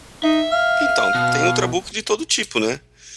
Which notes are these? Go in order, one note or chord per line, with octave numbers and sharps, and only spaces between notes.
D#4 E5
F5
B2